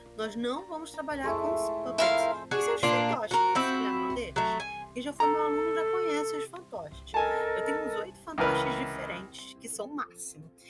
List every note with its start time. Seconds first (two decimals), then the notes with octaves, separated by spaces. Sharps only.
1.24 G#3 A3 E4
1.98 E4 A#4 C5 F5
2.51 D4 F#4 G#4
2.83 A#2 A#3 D4 F4
3.31 F#4 A#4
3.55 C4 E4 F#4
4.36 F#3 A3
4.60 G#5
5.20 A4 A#5
7.14 A4 A#4 D#5 G#5 A5
8.38 C#2 E3 A#4 B4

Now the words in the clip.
nós não vamos trabalhar com os puppets, que são os fantoches. Vocês lembram deles? Quem já foi meu aluno já conhece os fantoches. Eu tenho uns oito fantoches diferentes, que são o máximo.